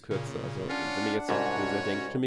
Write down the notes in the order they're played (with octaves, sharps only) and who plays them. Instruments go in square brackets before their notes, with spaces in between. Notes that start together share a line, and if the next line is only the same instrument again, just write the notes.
[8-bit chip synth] A#2 C#3
[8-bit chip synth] C#4 [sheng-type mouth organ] D4 F#5 [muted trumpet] F4
[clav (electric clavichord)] C2 G#2 [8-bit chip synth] C#4 F#4 [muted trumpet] C#5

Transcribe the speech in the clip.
kürzer. Also, wenn man jetzt so sehr denkt, Jimmy